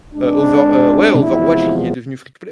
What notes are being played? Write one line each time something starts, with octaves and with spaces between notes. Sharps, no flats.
G#2 G#3 C4 D4
E2 C3 F3 G#3 B3 E4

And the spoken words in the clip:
euh, Over, euh, ouais, Mm. Overwatch qui est devenu free-to-play.